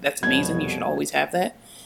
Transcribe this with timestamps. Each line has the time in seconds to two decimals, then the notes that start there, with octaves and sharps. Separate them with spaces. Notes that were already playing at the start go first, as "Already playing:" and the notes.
0.23 C2 F2 B2 G3 C#5 G#6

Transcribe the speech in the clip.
that's amazing you should always have that